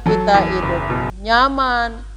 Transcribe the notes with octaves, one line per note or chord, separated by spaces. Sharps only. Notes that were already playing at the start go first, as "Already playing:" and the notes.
F#3 A4
E2
F#1
B2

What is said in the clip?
kita hidup nyaman,